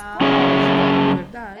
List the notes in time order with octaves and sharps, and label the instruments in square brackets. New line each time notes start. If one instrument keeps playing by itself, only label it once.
[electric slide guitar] C#3 F#3 C#4 G#4 C#5 E5